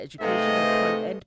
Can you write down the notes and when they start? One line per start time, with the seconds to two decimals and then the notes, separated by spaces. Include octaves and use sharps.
0.21 G#2 C3 A3 A4 B4 D#5 F5